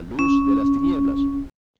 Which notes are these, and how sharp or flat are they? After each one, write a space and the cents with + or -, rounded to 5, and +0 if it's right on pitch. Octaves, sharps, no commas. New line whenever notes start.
C#4 +10